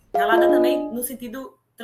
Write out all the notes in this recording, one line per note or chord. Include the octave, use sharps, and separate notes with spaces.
G#4 F5
F4
D#5
D4